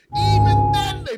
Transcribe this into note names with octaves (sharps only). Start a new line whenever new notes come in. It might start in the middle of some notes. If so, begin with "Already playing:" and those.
G#1 C#2 G#5